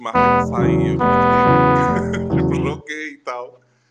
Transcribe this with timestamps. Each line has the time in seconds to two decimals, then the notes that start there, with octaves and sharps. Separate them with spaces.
0.15 F1 B3
0.57 E2 C#3 F#3
1.01 F1 B3
1.45 E2 C#3 F#3
1.88 F1
2.30 E2 C#3 F#3